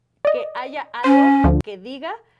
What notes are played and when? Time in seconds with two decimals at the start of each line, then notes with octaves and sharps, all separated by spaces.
0.25 D5 D#5
1.04 C#4 C5
1.44 D2 D3 F3